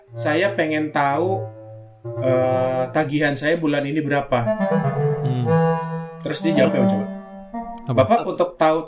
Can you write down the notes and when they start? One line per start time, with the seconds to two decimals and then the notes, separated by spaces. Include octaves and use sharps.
0.10 A#2
1.07 A2
2.05 A#2
2.16 A#2
2.28 A#2
2.41 A2
2.52 F3
4.46 A3
4.60 G3
4.71 E3
4.84 C#3
4.95 D3
5.45 E3
6.41 G3
6.55 A3
6.67 G3
7.54 A#3